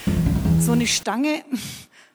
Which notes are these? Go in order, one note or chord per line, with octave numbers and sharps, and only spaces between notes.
F2
F3
D3
D#3
E2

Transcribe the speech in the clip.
so eine Stange